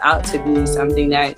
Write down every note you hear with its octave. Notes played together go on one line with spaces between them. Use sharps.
F#3
G3
A3
A#3
D3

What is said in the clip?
out to be something that,